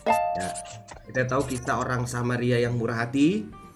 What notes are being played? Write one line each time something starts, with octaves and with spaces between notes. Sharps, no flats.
D#5 F5 A5